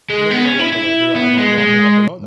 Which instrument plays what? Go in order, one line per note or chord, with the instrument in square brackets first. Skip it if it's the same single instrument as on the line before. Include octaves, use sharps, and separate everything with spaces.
[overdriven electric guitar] G#3
B3
C#4
E4
E4
B3
G#3
G#3